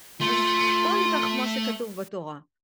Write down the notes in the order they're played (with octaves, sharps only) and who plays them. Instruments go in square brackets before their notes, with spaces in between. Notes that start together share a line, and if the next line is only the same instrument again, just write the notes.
[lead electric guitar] A3 [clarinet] F4